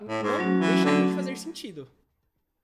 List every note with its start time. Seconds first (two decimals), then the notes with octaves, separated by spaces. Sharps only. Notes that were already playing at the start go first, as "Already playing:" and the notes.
0.09 A2
0.23 G#2
0.39 F#3 A3 C#4 F#4
0.61 E3
0.84 D3